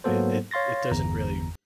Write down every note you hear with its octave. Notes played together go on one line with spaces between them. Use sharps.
G#2 F#3 A#3 B3 A4 C5
C#5 F5 C6 A6 A#6
G1 E2 A#5